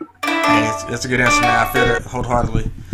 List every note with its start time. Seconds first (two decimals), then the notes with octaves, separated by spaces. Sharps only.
0.23 D4
0.27 E4
0.44 D4
1.26 D4
1.43 F#4
1.76 F#4 A#4